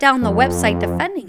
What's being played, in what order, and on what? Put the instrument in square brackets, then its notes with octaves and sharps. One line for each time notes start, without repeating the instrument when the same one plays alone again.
[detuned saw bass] F2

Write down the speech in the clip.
down the website defending